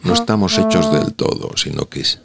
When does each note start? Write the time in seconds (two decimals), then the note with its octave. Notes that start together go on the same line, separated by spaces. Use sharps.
0.09 A#3
0.49 A3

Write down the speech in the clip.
No estamos hechos del todo, sino que